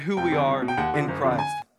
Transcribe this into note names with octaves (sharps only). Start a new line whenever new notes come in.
F1 G5
F2 D3
C2
B2
G5
D#2 F#5
D3 F3
F#1
F2 D3 F3
G#5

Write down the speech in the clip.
who we are in Christ.